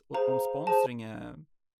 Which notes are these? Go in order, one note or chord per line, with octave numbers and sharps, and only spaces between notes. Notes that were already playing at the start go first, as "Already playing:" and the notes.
G#4 C5 F5 A#5
G#4 C5 A5